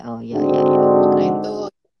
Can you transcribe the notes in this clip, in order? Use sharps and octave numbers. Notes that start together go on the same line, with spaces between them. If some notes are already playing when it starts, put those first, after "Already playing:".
G#2 D3 G#3 C4 D4 F#4